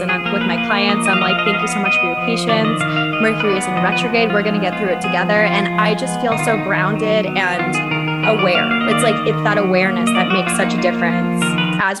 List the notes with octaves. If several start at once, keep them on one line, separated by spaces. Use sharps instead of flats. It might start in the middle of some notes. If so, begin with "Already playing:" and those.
Already playing: F3
G#4
A#3 A#4
B4
A#3 B4
F3 D#5
D#5
F5
F3 D#5
F5
D#5
F5
B3 D#5
B3 D#5
F3
D#3 D5
D#5
D#3 F5
F5
G#3 D#5
B4
B3 D5
F3 D#5
B4
F3
F4
G#3 D#4
B3 F4
F3 G#4
F3 F4
G#3
B3
D#3 D#4
F4
D#4
D#3
F#3
B3
D#3 F4
G#4
D#3 A#4
A#4
F#3 B4
D5
A#3 F5
F5
D#5
D#3 D5
D#5
D#3
F#3
A#3
D#5
F3 D5
F#4
A#3 F4
D#4
A#3 F4
F3 F4
D#3 A#4
B4